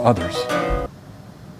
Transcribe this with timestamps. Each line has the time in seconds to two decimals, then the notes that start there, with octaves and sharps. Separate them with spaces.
0.17 E4 D#5
0.34 F#4 B4 D#5
0.49 C#3 F3 B3 D4 E4
0.69 F#1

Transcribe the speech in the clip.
others.